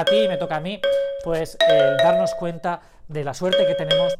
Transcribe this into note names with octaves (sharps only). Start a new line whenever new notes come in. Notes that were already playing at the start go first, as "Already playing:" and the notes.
C#5
C#5
E5
C#5
C5
E5
C#5
C#5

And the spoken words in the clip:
a ti y me toca a mí, pues el darnos cuenta de la suerte que tenemos